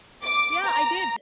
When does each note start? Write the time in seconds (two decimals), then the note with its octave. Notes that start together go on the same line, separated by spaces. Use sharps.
0.23 D6
0.66 A#5